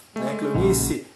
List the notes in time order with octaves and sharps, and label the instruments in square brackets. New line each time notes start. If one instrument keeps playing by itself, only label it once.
[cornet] G#3 [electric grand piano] A3
[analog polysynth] A#1 [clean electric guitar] C#3 D#4 F#4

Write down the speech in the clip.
Né, Cleonice?